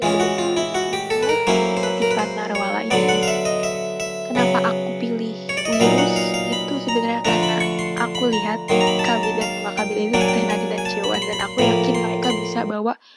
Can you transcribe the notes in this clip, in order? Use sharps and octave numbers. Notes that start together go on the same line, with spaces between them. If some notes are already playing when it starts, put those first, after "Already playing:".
E3 G#3 C#4 F4
F#4
F4
E4
F#4
G4
A4
B4
A#4
F#3 A#3 C#4 E4 C5
C5
B4
A#4
B4
C5
C#5
D3 F#3 B3 D5
F#5
F5
E5
D#5
E5
E5
C#3 F#3 B3
C#5
D5
D#5
E5
A#2 F#3 B3 D#4 F5
F#5
F5
F5
B5
A#5
D3 F3 A3 D4 A#5
B5
C#6
C6
C6
B5
A#5
D#3 F#3 A#3 C6
A#5
B5
A5
A#5
A5
F5
G5
F#3 A#3 D4 G5
G#5
G5
G#5
G#5
A5
B5
B5
C6
B5
C6
A2 F3 A#3 B5
C6
B5
C6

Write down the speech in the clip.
dapetin hal itu semua di Himatipan Narawala ini. Kenapa aku pilih Wirus itu sebenarnya karena aku lihat Kabit dan Wakabit itu Teh Nadine dan Ciwan dan aku yakin mereka bisa bawa